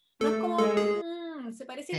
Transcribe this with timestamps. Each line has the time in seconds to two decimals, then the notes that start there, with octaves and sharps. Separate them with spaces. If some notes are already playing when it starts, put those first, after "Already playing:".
0.21 A3 A4
0.58 G#3 A4
0.77 G#4